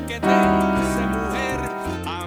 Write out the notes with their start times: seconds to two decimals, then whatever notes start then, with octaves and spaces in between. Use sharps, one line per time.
0.22 G3 D#4 E4 F#4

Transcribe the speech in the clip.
que te hice mujer a